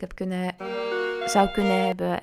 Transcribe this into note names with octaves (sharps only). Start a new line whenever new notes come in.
G3 A#3
F#4
F5
A#4